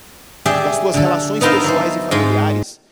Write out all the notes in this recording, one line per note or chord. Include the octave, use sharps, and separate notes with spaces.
G4 G#4 D5 E5 G#5
D3 A4
B3 D#4 F4 A#4 C5 E5
F#3 A4 C5
G#2 G#3 F4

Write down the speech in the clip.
das tuas relações pessoais e familiares,